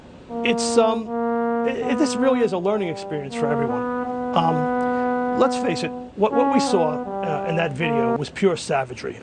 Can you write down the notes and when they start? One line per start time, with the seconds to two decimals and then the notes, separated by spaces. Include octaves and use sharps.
0.30 A#3
1.06 A#3
1.81 B3
2.55 G3
3.30 A#3
3.68 B3
4.06 B3
6.31 C#4
6.68 B3
7.05 G3
7.81 A#3